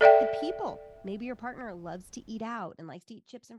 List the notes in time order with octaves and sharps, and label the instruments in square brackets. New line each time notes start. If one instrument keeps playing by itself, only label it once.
[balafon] A4 D5 E5 G5